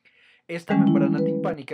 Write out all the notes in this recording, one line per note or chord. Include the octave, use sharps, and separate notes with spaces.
D#3 E3 G3 G#3 C#4
E4
B4